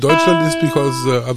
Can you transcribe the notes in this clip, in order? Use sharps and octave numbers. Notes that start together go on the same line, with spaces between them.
E4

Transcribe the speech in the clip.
Deutschland ist, because, äh,